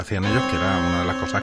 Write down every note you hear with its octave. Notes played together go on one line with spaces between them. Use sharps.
C4 C#5